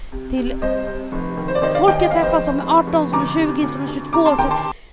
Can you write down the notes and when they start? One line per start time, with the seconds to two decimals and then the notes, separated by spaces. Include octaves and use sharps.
0.12 C3
0.37 C3
0.62 C2 C5 D#5
0.87 C3
1.12 F1
1.37 D#3
1.48 C5
1.55 D5
1.62 D#3 C5 D#5
1.74 D5 F5
1.88 D#2 D#5 G5
2.00 D#5
2.11 F1 F5
2.23 C5 D#5
2.38 F1
2.62 F1
2.87 F1
3.13 D2 A#5 D6
3.38 C3
3.63 D2
3.88 D2
4.13 C3 A#5 D6
4.26 A5 C6
4.38 D#3 G5 A#5
4.51 A5 C6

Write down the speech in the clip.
till folk jag träffar som är 18, som är 20, som är 22 så